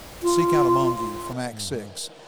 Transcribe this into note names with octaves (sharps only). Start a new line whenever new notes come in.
F4